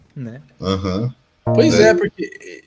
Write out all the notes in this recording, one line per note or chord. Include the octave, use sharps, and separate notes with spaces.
A#2 D#5
F4